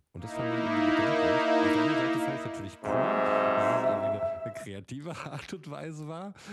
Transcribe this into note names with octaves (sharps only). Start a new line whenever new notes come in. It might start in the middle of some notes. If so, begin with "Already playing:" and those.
A#3 D#4 E4
B1 G#2 C3 E5